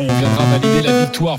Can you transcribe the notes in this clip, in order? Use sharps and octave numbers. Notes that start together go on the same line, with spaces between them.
B2
A2
B2
A3
B3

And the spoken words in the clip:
On viendra valider la victoire.